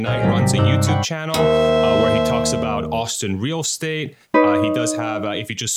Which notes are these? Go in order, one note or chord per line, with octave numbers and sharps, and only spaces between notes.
B1 A#2 G#4 C5 D#5 F6
G#1 F#3 G3 C4 B6 D7
C3
G2 D#4 C5 D6 E6 F#6
D4 C5 F#5 G5 B5 C#6
D#2 C5 E5
D#4 B4 C#5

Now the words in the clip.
Knight runs a YouTube channel uh, where he talks about Austin real estate. Uh, he does have, uh, if you just